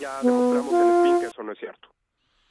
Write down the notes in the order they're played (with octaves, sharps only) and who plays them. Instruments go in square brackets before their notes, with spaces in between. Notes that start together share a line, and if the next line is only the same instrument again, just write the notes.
[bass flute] B3
F4